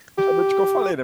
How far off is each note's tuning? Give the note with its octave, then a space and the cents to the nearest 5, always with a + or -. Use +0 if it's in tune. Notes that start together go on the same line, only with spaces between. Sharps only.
G4 -5